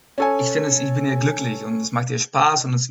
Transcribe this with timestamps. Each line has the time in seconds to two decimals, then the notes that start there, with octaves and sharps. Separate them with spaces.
0.18 C#4 A4 G#5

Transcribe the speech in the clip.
ich finde es, ich bin ja glücklich und es macht dir Spaß und es ist